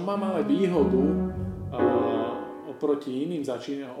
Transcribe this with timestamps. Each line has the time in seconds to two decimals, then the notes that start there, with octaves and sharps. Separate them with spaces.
0.12 G#3
0.76 D#2 F#3
1.30 G1 F#2
1.79 B3 C4 D4 F#4 G#4